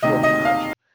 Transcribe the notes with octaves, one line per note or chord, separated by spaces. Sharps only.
D2 C3 D#3 D#5
D#5
F5